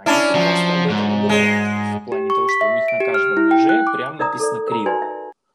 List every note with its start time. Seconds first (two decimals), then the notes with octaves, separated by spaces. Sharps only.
0.06 C#4 D4 E4
0.35 F3 F#3
0.90 G#2
1.29 G#3
2.12 G4
2.30 C#6
2.49 B6
2.61 E5
2.88 D7
3.01 G4
3.14 F6
3.37 E4
3.51 G5
3.69 F#6
3.87 D6
4.19 D#4 A#4 D5 E5 A#5 D#6
4.40 A4 D5
4.68 A#4 A#5
4.86 D#4 F#4 B4 D5 G#5 C6
5.02 E5